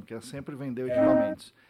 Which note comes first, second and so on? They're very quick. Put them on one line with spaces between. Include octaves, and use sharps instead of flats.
D#5 C4 D#4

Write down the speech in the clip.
porque ela sempre vendeu é. equipamentos.